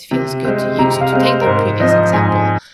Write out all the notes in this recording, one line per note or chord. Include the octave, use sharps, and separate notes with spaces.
C3
G#3 C4
C3 A#5
F5
G#3 C4
C5
A#4
G#2 C5
F3 C4 D#5
G#2 G#5